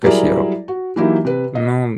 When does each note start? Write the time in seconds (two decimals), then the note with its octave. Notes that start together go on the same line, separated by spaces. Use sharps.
0.03 F#3 G3 E4 G#4 A#4 D5
0.68 F#4
0.96 E3 F#3 A#3 D#4 E4 G4
1.25 C3 B4
1.55 D#5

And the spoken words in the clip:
Кассеру? Ну,